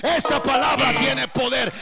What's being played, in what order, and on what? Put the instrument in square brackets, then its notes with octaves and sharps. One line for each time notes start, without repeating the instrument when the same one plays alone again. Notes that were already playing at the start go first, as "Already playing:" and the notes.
[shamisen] E4 A#4 D#5
F#5
[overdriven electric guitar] D3 A#3
[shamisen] A3 D4 D#4